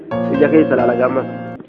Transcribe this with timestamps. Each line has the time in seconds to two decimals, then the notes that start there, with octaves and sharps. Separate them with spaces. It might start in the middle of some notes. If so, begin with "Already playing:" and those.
0.11 A#2 F3 A#3 C#5
0.34 C5
0.57 C#5
0.79 F5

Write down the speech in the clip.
ija keessa laala ammas